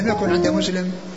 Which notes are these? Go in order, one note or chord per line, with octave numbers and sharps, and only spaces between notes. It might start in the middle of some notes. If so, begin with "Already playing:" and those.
Already playing: F2 D#3
G#4
F4
D#4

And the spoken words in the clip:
لم يكن عند مسلم